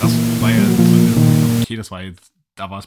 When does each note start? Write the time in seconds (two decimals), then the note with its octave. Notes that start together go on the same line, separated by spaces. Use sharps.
0.03 A#2 E3
0.41 A#2
0.58 G3
0.68 F#3
0.78 A#2 F3
1.16 A#2 D#3